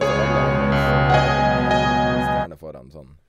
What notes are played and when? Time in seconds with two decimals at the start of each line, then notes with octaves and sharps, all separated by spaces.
0.01 C#2 G#4 C#5
0.16 C#2
0.29 B2
0.44 G#3
0.58 C#2
0.72 C#2
0.86 B2
1.00 G#3
1.10 F#5
1.14 B2 D#5 G#5
1.28 B2
1.42 F#3
1.57 B3
1.70 B2 D#5 G#5
1.85 B2
1.99 F#3
2.12 B3